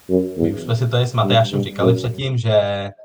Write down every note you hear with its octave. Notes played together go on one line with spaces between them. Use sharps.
F#2
E2
G2
G2
F#2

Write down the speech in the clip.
My už jsme si tady s Matejášem říkali předtím, že